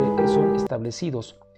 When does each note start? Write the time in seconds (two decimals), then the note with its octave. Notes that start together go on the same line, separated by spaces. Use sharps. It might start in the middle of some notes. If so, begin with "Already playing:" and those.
Already playing: G#2 E3 G#4 B4
0.18 G4 A#4